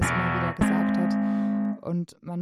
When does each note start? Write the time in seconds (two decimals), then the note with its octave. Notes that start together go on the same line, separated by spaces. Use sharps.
0.01 E2 B2
0.61 G#3 C4